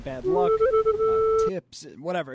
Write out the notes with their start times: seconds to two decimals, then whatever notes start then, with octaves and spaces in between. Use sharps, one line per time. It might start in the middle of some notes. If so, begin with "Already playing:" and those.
0.24 F#4
0.35 G#4
0.46 A4
0.59 A4
0.66 C5
0.72 A4
0.85 A4
0.93 G#4
0.98 A4